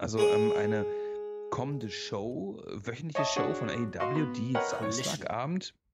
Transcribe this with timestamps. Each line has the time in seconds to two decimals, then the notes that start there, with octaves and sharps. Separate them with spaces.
0.18 G#3 G#4
3.15 C#5 D#5 E5 A5 D#6
3.36 D4 F#4 G#4 C#5 F#5
4.00 F#4 D#5 F5 C6 C#6
4.16 B3
4.55 A#4 B4 C#5 D#5 F#5 G5
4.82 C#5